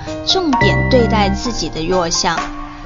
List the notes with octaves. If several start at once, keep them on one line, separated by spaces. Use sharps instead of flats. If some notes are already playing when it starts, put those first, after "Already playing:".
C2 G3 B6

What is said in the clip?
重点对待自己的弱项。